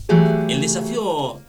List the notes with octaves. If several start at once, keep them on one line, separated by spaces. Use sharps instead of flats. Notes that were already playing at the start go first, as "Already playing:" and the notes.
E3 F#3 A3 G4 G#4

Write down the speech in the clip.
El desafío,